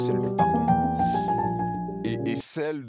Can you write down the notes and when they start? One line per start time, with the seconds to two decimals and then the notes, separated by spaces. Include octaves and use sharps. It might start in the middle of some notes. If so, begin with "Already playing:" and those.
Already playing: B2
0.09 G3
0.24 G3
0.39 E2 G#5
0.54 A#3
0.68 E2 G5
0.84 A#3
0.98 A#1 G5
1.14 G3 G#5
1.28 A#2 G#5
1.38 A5
1.43 A#1 G#5
1.59 A#1 G#5
1.74 A#1
1.88 G3
2.05 A#2
2.19 C#3